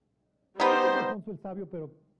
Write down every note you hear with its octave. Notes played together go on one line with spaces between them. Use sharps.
G3 B3 D#4 C5